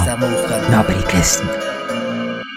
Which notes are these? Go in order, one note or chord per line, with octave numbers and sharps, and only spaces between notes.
F2 A#4 C5
E3
A#4
E3 A4 B4
C#3
E3 A4 B4
E3
B4 C#5
C#3
C#5 D#5
C#3
A#1 C5 D5
A#1